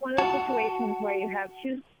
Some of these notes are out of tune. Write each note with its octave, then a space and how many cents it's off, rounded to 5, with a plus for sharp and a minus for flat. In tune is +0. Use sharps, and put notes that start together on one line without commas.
F#4 +10 A5 +0